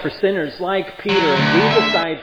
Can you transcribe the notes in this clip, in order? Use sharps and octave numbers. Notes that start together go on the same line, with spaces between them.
F#3
D2
E5